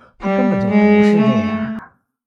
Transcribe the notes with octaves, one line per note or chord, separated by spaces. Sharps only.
G3
G#3
A3